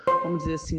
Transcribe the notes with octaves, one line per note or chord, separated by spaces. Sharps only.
C5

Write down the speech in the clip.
vamos dizer assim,